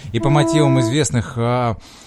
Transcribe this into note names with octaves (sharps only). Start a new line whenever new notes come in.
E4